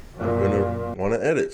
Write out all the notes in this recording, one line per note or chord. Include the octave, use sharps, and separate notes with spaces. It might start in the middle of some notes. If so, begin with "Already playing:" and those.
F#2 A#2